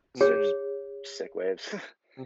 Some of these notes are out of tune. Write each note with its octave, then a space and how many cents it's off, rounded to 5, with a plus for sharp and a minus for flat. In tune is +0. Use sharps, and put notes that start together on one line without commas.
G#4 -40 C#5 +0